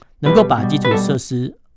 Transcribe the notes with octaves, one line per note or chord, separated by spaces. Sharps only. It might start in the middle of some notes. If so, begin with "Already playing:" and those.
B2 G3 B4
B2
G3
B4
B2 G3 A4